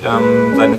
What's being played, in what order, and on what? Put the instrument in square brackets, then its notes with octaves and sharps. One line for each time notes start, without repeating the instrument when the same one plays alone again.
[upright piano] G#3 [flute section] B4
[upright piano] C#4